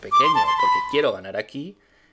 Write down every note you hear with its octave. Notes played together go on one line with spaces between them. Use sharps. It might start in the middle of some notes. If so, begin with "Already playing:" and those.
D6
C6
A5
C6
B5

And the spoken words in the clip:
pequeño porque quiero ganar aquí,